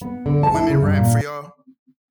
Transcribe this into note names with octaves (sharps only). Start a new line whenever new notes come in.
B3
D3
A5
E4
C#3
G2
A#2